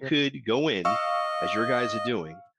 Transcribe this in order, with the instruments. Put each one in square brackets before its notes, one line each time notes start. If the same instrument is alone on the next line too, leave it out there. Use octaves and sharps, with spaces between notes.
[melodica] D#5 [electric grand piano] F5 C#6 E6